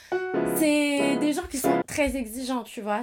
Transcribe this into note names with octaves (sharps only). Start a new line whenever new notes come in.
F#4 F#5
C#3 F3 G#3 B3 E4
C#3 F3 G#3 B3 E4
C#3 F3 G#3 B3 E4 F4 F5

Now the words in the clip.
C'est des gens qui sont très exigeants, tu vois.